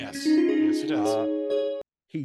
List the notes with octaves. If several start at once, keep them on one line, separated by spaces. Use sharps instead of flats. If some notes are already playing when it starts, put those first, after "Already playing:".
Already playing: C#4
C#4
D#4
C#4 F4
D#4 G#4
G#4 C#5
G#4 C#5